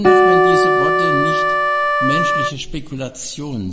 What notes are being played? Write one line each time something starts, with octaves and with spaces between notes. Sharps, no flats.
F#4 D5